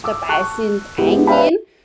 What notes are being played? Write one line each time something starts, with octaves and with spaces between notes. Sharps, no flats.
D6 E6
A5 C#6 F#6
G#3 B3 E4 G4
B4 D5 E5 F5 G5 B5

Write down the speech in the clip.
dabei sind, eingehen